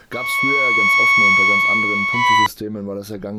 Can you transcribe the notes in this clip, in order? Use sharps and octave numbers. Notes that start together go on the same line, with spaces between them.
C#6
B5